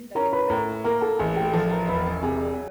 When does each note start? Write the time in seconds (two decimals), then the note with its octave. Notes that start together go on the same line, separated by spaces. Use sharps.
0.15 C#4 A#4 A#5
0.33 B4 B5
0.50 A2 A#4 A#5
0.84 A#3 A#4 A#5
1.01 A4 A5
1.19 A1 G#4 G#5
1.36 G4 G5
1.53 F3 A4 A5
1.71 A#4 A#5
1.88 E1 B4 B5
2.22 C3 G#4 G#5